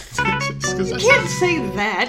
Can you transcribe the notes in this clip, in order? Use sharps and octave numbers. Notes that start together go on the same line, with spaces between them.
C#2 B4
A4
B4
C#5
B2 F#3 D5
C#2 B4
A4
B4
B2 F#3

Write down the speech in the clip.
You can't say that.